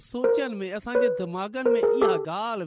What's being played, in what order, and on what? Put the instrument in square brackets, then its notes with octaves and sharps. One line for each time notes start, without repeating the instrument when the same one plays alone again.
[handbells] A#4 C5
B4 C#5
A#4 C5
G#4 A#4
G4 A4